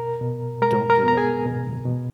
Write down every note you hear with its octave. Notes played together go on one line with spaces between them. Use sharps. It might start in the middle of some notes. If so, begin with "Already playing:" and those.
Already playing: B2 A#4 A#5
B2
G#3 A#4 A#5
A#4 A#5
B3 A#5
G#4 G#5
B2
B2